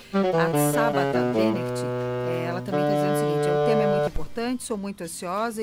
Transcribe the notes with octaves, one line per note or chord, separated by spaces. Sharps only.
G3
F#3
E3
D3
D3
C#3
B2
A2
B2
D3